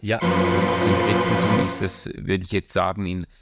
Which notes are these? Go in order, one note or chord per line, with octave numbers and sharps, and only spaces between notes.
F#2 A#2 F3 B4 C6 C#7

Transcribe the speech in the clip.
Ja. Und im Christentum ist das, würde ich jetzt sagen, in